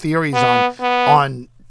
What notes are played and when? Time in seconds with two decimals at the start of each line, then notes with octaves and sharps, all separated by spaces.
0.34 B3
0.81 B3